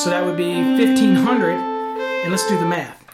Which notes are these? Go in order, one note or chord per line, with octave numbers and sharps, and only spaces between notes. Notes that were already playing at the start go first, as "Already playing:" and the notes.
Already playing: D4
C4
A4
C5
A4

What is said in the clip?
So that would be 1500, and let's do the math.